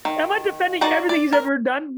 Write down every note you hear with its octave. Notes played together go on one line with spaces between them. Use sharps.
D#3
D#4 F#4 D5 A5 A#5
D5
A#4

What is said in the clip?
Am I defending everything he's ever done?